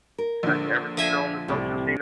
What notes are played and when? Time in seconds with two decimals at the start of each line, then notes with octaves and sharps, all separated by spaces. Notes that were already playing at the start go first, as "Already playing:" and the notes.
0.18 A#4
0.43 A#1 D3
0.97 F3 E5 G#5
1.48 C2 A2 D5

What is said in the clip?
I never seen her on the social scene.